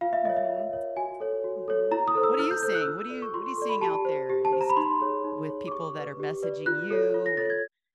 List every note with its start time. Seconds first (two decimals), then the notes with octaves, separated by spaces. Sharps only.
0.01 F4 F5
0.13 E5
0.25 A#4 C#5 D#5
0.37 E5
0.49 F4
0.73 A#4 C#5
0.96 F#4 G#5
1.20 A4 C#5
1.44 F#4
1.68 A4 C#5
1.91 E4 A#5
2.08 D#6
2.15 A4 C5
2.23 E6
2.39 E4 F6
2.51 G6
2.63 A4 C5 G6
2.74 F#6
2.82 E6
2.86 F4 F6
3.10 A4 D5
3.22 C#6
3.34 F4 C6
3.46 C#6
3.58 A4 D5
3.69 B5
3.81 G4 A5
3.94 A5
4.05 C5
4.29 G4
4.45 A5
4.53 C5
4.61 A#5
4.70 B5
4.77 D#4 C6
5.00 G#4 C#5
5.24 D#4
5.48 G#4 C#5
5.68 D6
5.72 G4 C#6
5.95 B4 D5
6.20 G4
6.43 B4 D5
6.66 F4 F#6
6.91 A4 C#5
7.14 F4
7.26 A#6
7.37 A4 C#5 A6
7.50 G#6